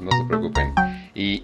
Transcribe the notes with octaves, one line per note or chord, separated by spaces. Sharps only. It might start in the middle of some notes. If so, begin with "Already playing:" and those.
B2 A#5
A3
C#2 A#5
F#3 G5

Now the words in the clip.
no se preocupen. Y,